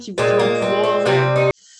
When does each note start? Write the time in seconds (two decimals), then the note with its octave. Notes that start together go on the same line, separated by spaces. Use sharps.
0.18 A#2 G#3 C4
0.39 A#3
0.62 C4
0.84 C4
1.06 C3 G3 C4
1.36 D#4